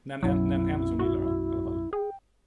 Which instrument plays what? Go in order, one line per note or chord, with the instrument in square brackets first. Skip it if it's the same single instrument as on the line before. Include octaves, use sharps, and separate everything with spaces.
[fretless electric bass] B1 F#2 [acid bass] F#3 [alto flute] E4
[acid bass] F#4
[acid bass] G#4 [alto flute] G5